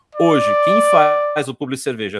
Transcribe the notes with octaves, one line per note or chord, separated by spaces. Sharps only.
D5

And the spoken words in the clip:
Hoje, quem faz o Public Cerveja?